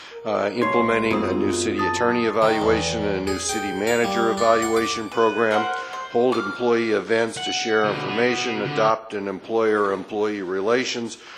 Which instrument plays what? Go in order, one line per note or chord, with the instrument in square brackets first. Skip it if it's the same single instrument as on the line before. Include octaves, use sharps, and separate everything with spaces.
[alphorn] A#4
[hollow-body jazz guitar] B1 C#5 [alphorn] G#3 [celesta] C6 C7
[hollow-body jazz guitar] F#2 C4 [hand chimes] B3 D#6 [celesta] F4
[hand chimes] A5 D#6 A6
[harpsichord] D#3
E2
G#4
G5
F5
G3
D4
F#5
D6
[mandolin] B4
A#4 C5 F5 F#5
C5
D6 F6
[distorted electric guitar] F#5
B2 D3
B3 F#4
D3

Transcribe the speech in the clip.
uh, implementing a new city attorney evaluation and a new city manager evaluation program, hold employee events to share information, adopt an employer-employee relations